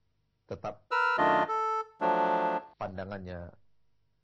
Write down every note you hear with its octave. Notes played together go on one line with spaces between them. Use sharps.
A#4 B4 E6 F6
F#2 D#3 A3 D4 F4 D#5
A4
F3 F#3 A3 D4